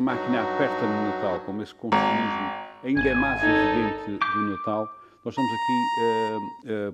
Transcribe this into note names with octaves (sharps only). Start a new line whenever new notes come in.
G2 F#3 D#4 F#4
G#1 A#5
G#1 G#5
D#4 A4
D6 G6
A#5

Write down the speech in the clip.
máquina aperta no Natal, como esse consumismo ainda é mais evidente do Natal, nós estamos aqui uh, uh,